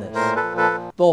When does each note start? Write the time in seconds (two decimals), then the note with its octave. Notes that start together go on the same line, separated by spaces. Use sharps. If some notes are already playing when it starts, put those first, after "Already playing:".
Already playing: A2
0.15 A#2 A#4 C5
0.36 A4 B4
0.43 F3
0.57 A4 B4
0.71 A#2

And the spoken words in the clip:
this. The